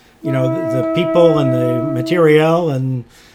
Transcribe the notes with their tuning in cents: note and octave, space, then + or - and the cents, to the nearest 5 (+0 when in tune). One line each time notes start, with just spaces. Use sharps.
E4 -25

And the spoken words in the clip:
you know, the, the people and the material and